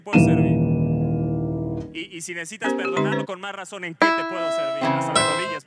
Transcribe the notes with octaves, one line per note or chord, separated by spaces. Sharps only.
D#1 G#1 E3 A#3 D#7 E7
B3 C#4 G4 A#4 C5
G4
D3 G#3 C4 D#4 G4 C6
C#4 B4 C5
E4
E5
C#3 E3 C4
C5 E5